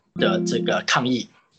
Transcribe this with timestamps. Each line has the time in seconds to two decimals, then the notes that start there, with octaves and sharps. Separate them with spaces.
0.16 F3 G#3 B3 F4